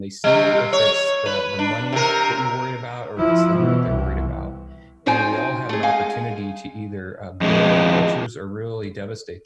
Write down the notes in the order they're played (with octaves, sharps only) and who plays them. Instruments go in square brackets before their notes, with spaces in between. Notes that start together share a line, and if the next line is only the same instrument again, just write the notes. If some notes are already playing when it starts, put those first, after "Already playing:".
[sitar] C3 G3
C#5
B4
D4
C3 A#4
[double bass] F3 E4
B2 E3
C2
[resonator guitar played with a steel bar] F#3 D#4 F4 C5 G5 G#5
A3 G#4
G#3 F5 G#5
[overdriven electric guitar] F2 G#3